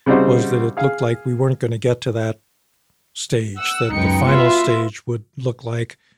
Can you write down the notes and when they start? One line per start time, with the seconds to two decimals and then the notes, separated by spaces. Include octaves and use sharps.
0.06 C#3 G3 C4 D#4 F#4 C5
0.77 G#4 F5
3.57 F#5 E6
3.91 C#2 F#2 D#4 B4 G5 C#7
4.26 B3 F4 F#4 B4 E5